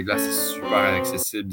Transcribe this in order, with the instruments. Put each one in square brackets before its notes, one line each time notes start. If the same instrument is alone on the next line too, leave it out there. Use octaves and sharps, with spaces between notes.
[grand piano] A3 [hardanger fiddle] C#4
[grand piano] D4
[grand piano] F#3 [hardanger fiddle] C4
[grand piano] B2